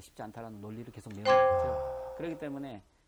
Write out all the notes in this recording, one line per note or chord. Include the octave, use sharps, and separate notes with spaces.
C5 G5 C6 D6 G#6